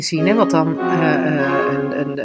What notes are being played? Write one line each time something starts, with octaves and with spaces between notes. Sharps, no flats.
C#4 G#4 D#5
F3 C4 F#4
C4 F4 G#4 C#5